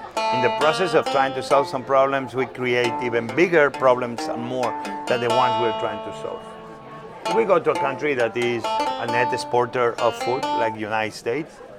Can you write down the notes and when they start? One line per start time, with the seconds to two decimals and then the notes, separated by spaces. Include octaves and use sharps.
0.17 A3
0.61 A#3
1.06 C4
1.51 F3
2.84 D3
3.29 C3
3.74 D3
4.18 D#3
4.63 D3
4.85 D3
5.07 A#3
5.30 A3
7.25 A3
7.31 G3
7.75 F3
8.20 G3
8.42 G3
8.64 A3
8.80 D4
8.86 C4
9.08 D4
9.98 A#3
10.21 C4
10.43 D4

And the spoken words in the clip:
in the process of trying to solve some problems, we create even bigger problems and more than the ones we're trying to solve. If we go to a country that is a net exporter of food, like the United States,